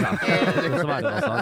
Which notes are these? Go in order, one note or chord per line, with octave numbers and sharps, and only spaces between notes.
F#3 A#3
C#3
B2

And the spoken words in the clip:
da. Dessverre, altså.